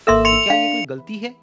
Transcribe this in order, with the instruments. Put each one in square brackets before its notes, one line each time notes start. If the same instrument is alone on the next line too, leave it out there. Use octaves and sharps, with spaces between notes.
[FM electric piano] G#1 A#3 E6 [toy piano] A4 E5 C6
[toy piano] C6 [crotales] C#7 F7
[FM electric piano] D4 [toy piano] F5